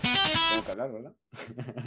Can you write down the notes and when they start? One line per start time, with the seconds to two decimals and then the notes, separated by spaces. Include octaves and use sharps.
0.05 B3
0.15 G4
0.25 D#4
0.35 E4